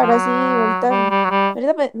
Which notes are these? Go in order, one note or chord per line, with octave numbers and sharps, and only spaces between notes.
F3
F#3
G3
G3
F#3
G3